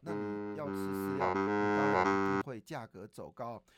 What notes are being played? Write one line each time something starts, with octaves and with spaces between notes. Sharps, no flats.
G#2
G2
F#2
G2
G#2
F#2
G2